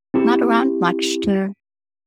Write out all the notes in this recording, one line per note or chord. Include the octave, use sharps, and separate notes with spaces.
C4 E4 G4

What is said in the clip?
not around much to